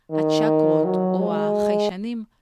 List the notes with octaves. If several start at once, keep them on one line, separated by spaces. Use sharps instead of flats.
D#3
F#3
G#3